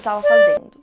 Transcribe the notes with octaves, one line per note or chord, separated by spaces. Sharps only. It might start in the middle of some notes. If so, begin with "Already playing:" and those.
D5